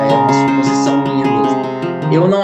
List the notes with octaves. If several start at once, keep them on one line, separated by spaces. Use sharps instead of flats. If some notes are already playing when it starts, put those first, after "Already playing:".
Already playing: C#3 G#4
G#3 A#4
C#3
C#3 C5
G#3
G#3 A#4
G#3
G#3 G#4
C3
C3
F3
D#3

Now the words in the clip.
é uma suposição minha mesmo. Eu não